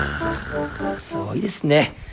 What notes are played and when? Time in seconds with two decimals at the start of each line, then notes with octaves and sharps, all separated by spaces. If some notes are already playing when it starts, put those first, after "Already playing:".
0.19 D3 A3 E4
0.50 G2 D3 G3 D4
0.79 A2 G3 D4 G4
1.09 G2 G3 E4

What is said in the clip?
すごいですね。